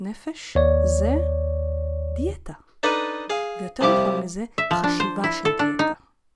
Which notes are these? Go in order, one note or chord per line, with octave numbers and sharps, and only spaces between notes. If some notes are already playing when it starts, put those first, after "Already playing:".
D#2 C#5 D5
D4 D#4 A4 B4 D#5
G#4 F5
C2 F3 E4 G4 D6
E5
F3
D4
C5
E4
A4
D4
D#4